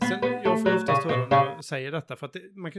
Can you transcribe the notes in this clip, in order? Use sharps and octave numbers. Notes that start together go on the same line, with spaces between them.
B3
B3
A3
F#3
C#3
B2
C#3